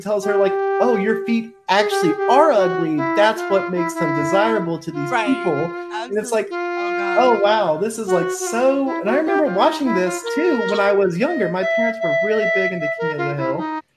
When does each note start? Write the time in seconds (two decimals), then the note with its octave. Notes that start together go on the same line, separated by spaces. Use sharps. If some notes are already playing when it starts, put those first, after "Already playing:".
0.20 G4
1.78 G#4
1.90 G4
2.02 G#4
2.17 G4
2.56 F#4
2.96 E4
3.35 F4
3.50 E4
3.54 F4
3.74 E4
3.94 E4
4.92 F4
6.50 F4
8.06 F#4
8.39 F#4
8.46 F4
8.85 E4
9.05 F#4
9.25 G4
9.45 F4
9.57 E4
9.64 D#4
9.84 E4
10.04 F4
10.23 A#4
11.21 D#5
11.61 E5
12.00 E5
12.29 D#5
12.39 E5
12.79 E5
12.98 A#4
13.17 F4
13.37 E4
13.57 D#4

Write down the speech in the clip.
tells her like oh your feet actually are ugly. That's what makes them desirable to these right. people. Absolutely. and it's like oh god. oh wow. This is like so and i remember watching this too when i was younger. My parents were really big into king of the hill